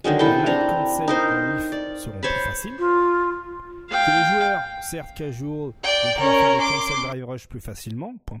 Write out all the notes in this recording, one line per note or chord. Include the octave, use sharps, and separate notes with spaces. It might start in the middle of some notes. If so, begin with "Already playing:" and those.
D3 D#3 F#3 G#3
C3 E4 A4 G5
C4 D4 A#5
D#4 A#4 C5
D5
C5 C#5 A5 B5
F4
F5 G5
D5 G5
C#4 A#4
C6 D6